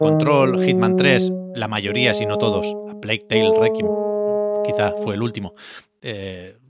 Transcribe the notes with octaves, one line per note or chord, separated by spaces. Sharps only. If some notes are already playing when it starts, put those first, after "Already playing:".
Already playing: D#3
F#3
G#3
A3
G#3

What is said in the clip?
Control, Hitman 3, la mayoría, si no todos, a Plague Tale Requiem, quizá fue el último. Eh,